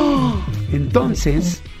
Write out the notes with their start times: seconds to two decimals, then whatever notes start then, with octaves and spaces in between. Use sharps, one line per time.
0.16 D3
0.34 C#2
0.48 G#2
0.68 D#2
0.87 G2
1.02 D#3
1.16 F#1
1.38 F3